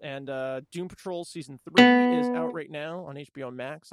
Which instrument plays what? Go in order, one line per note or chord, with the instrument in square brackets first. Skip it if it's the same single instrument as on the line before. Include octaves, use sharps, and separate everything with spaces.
[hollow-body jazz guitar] B3